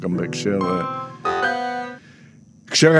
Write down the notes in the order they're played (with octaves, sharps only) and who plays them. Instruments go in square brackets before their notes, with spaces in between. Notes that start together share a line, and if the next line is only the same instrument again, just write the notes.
[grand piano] B2 D3 E3
[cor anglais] C4 [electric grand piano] C6
[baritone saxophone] F2 [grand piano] G4 [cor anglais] F#5 [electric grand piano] D#6
[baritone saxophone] B3 [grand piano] C5 F5 [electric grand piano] F#6 G6